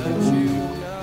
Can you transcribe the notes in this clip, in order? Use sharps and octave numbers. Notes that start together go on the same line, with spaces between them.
E3
G#3
C#3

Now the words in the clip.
núbio,